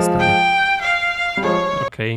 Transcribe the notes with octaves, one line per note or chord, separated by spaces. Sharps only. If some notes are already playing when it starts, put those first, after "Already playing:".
Already playing: F3 G#3
G5
F5
G3
F3 G#3 C#5